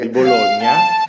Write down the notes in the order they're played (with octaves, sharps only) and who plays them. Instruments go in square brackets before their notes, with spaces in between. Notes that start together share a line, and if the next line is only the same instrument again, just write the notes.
[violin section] F5
A5